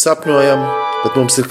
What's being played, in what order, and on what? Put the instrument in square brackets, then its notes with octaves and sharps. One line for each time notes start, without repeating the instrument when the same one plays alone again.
[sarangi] D4 [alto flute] A4 [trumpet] G#5 [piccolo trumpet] G6
[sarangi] B4 [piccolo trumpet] D6